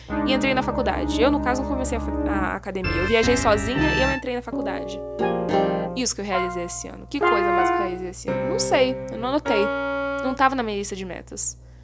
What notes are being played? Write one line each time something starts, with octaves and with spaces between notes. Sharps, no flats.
C#2 G#3 D4 D#4
F1 C#2 D4 F4 A4 C5 E7
D1 G1 G3 B3 C#4 E5 A#5
C2 C3 D#3 F3 D#4 A5
C#4 F#4 G#4 D5
F3 A#3 F4 G4 G#5
D#3 G3 C4 D#4 G4
F5 C6
F4 G#4 F5 C6
E4 F#5
C3 G3 C4
C#4 A#4 C#5 A#5